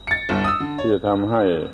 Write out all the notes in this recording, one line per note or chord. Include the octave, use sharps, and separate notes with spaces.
A6 C#7
G1 C2
D#6 E6
D3
C#5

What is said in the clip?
ที่จะทำให้